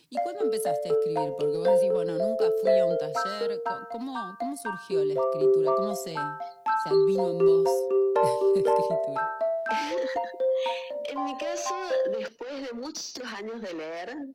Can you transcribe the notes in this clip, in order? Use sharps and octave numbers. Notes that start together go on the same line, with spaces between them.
D5 F5
A4
D5 F5
A4
C5 F5 A#5
A4
C5 F5 A#5
A4
C5 E5
A4
C5 E5
A#4
F5 A#5 E6 G6
A#4
F5 A#5 E6 G6
F5
A#5 D6 G6
F5
A#5 D6 G6
G4
C5 E5 A#5 D6
G4
C5 E5 A#5 D6
F5
A5 E6 G6
F5
A5 E6 G6
G4
C5 F5 A#5
G4
C5 F5 A#5
G4
A#4 D5 A5 C6
G4
A#4 D5 A5 C6
E5
A5 E6 G6
E5
A5 E6 G6
C5
F5 A#5
C5
F5 A#5
D5
G5 C6
D5
G5 C6
C5